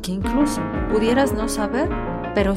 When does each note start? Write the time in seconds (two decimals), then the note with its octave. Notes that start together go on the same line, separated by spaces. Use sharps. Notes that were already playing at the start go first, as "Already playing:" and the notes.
0.24 A#3
0.40 G#2
0.57 G#2
0.74 G#2
0.90 A#3
1.07 G#2
1.24 G#3
1.41 C#4
1.57 C#4
1.74 G#3
1.90 A#2
2.07 F3
2.24 F4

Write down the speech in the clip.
que incluso pudieras no saber pero